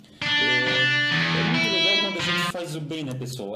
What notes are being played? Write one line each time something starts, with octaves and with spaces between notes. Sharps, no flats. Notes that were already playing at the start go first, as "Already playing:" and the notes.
D4
D4
E2
E4
F3